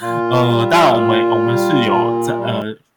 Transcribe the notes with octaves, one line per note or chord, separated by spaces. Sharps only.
A#2 F4
G3
A#2
G3
A#2
G3